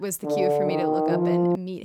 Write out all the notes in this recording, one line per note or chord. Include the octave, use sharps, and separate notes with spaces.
D3
D#3
F3